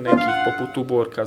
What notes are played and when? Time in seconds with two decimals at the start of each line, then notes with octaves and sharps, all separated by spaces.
0.07 F4
0.17 F5
0.27 F#5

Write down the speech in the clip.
neki poput Uborka